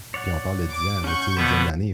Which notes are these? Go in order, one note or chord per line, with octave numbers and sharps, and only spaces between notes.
C#5 D5 F#5
D6
C#4 F#5 C#6 G6
B2 D3 B3 F4 B4 C5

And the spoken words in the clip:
Puis on parle de 10 ans, là, une dizaine d'années.